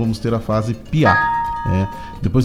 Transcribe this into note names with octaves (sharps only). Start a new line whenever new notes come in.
A#5 D#6 G#6 A#6